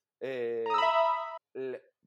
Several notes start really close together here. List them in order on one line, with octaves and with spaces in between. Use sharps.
A#5 D#6 E6 B5 E5